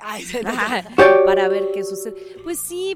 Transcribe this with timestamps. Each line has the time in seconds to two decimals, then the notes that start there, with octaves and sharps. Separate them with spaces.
0.98 F#4 G4 C#5 D5 G5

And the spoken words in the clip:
Ay, para ver qué sucede. Pues sí,